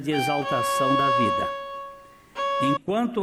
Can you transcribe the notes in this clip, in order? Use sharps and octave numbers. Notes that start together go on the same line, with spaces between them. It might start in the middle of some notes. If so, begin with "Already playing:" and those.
G5
C#5
C#5